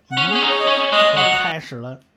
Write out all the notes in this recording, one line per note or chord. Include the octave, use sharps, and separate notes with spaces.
F#5
C#4
G#4
C#4
D#4
C#5
D#5
C#4 C#5
G#3 D#5
F#3 F#5